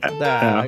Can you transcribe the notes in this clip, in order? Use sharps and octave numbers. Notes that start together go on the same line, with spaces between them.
A4
A#4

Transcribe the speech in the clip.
Det er Ja.